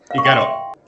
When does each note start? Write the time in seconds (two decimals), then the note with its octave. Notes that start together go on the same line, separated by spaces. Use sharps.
0.11 F5
0.18 C#6
0.26 G5
0.33 C6
0.41 E5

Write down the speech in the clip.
Y claro,